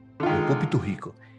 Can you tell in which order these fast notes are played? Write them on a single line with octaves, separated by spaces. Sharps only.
D3 F4 D#3 G#3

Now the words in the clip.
E o púlpito rico